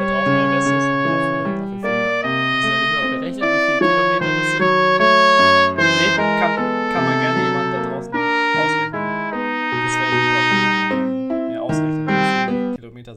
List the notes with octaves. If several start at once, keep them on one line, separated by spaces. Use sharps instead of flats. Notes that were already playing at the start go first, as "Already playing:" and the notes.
Already playing: G3 C#5
C#3
C#3
E3
G3
A#3 D5
C3 D#5
A3
C4
E4 D5
F3 C#5
D#3 C5
F#3 C#5
A3 C#5
F#2
E3 C5
G#3 A#4
B3 A4
C3
F#3
A#3
D4 A#4
D#3
G#3 E4
B3 D#4
B2
B2
G3
C4
E4
D#3
G3 C4
B3